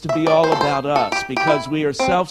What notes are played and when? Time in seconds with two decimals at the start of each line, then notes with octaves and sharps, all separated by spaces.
0.09 E5
0.27 D5
0.43 C5
0.52 A4
0.61 C5
0.96 A4
1.12 G4
1.37 G4
1.47 E4
1.99 C4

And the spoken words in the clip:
to be all about us, because we are self